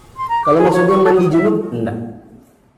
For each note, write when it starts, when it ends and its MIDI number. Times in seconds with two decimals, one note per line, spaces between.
0.17 0.26 84
0.29 0.43 82
0.44 0.53 86
0.58 0.68 68
0.73 0.87 73
0.88 1.02 85
1.04 1.12 69
1.16 1.26 87
1.32 1.45 76